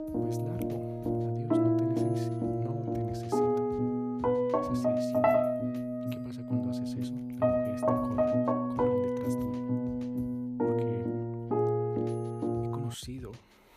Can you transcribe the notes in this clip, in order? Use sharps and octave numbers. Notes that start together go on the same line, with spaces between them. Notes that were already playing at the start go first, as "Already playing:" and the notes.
Already playing: D#4
A#2
A#2
A#2
A#2 E4
A#2
A#2
A#2
B2 G#4
B2
B2 B4
C#5
B2
D#5
B2 D#5
E5
D#5
B2
B2
B2
B2
B2 D#5
D#5
B2 C#5
D#5
B2
C#5
B2 B4
B2
B2
B2
A#2 A#4
A#2
A#2 G#4
A#2
A#2